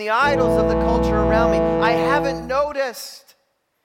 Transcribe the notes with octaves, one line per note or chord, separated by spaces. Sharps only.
B1 E3 A3